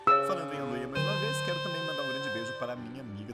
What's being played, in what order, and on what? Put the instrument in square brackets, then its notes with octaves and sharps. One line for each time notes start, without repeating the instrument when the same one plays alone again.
[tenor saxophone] C#3 [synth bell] G#4 C#5 [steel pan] E6
[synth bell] D3 D#7 [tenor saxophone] C5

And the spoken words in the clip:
Falando em Andoia mais uma vez, quero também mandar um grande beijo para minha amiga